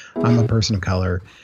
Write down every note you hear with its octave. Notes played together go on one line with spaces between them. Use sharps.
B2 G#3 B3 E4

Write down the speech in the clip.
I'm a person of color.